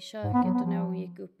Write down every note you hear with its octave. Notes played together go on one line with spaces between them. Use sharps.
G#2
B3
F#3
B3
F3